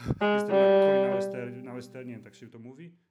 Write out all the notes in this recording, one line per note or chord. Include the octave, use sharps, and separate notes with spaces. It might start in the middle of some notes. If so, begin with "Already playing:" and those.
G#3
G3